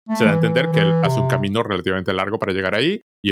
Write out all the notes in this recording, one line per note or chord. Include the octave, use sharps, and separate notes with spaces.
A3
E3
E3
E3
C3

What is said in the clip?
se da a entender que él hace un camino relativamente largo para llegar ahí y